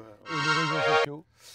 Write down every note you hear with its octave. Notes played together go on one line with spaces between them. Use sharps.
A#5 C6 C#6 E6 F6 G6
A#4 C#5 D#5 F5 G5